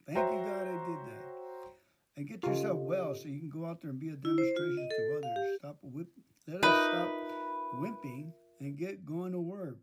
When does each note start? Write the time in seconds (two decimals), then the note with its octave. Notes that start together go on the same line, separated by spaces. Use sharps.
0.15 F#4 C5 C#5 E5 G5 A#5
2.43 C#3 F4 G4 A4 D#5
4.25 E4
4.38 C5
4.56 F4
4.77 D#5
4.90 A4
5.23 F5
5.36 G4
6.63 D#4 F4 A#4 B4 E5 D6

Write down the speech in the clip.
Thank you, God, I did that. And get yourself well so you can go out there and be a demonstration to others. Stop whip, let us stop wimping and get going to work.